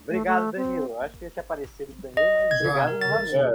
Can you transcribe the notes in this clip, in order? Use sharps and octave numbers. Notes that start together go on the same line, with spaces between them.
A3
A3
C4
D#5
G#6
A#4
A6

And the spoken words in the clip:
Obrigado, Danilo. Acho que ia te aparecido do Danilo, mas Já, obrigado novamente. É,